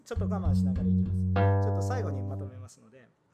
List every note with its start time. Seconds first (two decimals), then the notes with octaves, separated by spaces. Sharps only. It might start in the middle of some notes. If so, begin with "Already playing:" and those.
0.16 F#2
0.45 F#2
0.76 F#2
1.06 F#2
1.36 G2